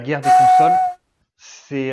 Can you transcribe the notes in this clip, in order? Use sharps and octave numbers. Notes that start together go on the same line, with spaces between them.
F#5